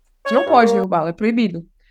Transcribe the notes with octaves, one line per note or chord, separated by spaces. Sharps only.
C#5
G2
A#3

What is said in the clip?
Você não pode derrubá-la, é proibido,